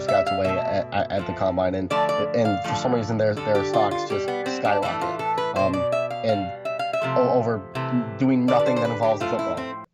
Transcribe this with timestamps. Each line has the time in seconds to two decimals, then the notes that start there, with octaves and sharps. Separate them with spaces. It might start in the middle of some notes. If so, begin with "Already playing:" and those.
Already playing: C3 G3
0.08 E5
0.26 F5
0.44 B2 A3 E5
1.17 A2 F3 A3
1.90 D3 F3 A3 D5
2.09 D5
2.45 F5
2.64 D3 F3 A3
3.37 D3 G3 A4
3.55 G4
3.73 F4
3.91 F4
4.09 B2 G3 G4
4.28 B3
4.46 C4
4.65 D4
4.82 A2 E3 A3 E4
5.01 F4
5.19 A4
5.38 B4
5.56 B2 A3 C5
5.73 D5
5.92 E5
6.10 F5
6.29 B2 G3 F5
6.65 E5
6.79 F5
6.93 E5
7.02 C3 F3 A3
7.75 C3 E3 A3
8.48 D3 G3 D5
8.59 B4
8.66 C5
8.76 C5
8.85 B4
9.03 G4
9.20 A2 F3 A3 F4
9.39 E4
9.57 C4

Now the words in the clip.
scouts away at, at, the combine, and and for some reason their their stocks just skyrocket, um, and over doing nothing that involves the football.